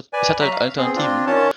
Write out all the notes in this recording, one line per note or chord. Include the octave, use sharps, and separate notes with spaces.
B4 D5 G#5
F#3 F#4 E5 A#5 F#6
F5
B3 C4 G#4
C4 D4 F4
D#3 C#4 F4 C#5 A5